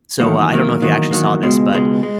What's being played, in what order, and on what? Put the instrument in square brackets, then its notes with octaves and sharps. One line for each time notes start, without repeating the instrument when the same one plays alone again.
[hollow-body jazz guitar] E2 D#3 F#3 A#3
E2 D#3 F#3 A#3
E2 D#3 F#3 A#3
E2 D#3 F#3 A#3
C#2 B2 G#3
C#2 B2 G#3
G#3